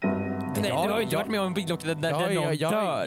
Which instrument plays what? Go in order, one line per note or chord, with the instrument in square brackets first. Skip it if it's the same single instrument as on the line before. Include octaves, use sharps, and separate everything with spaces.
[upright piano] G#1 G2 F#3 E5 A#6 D#7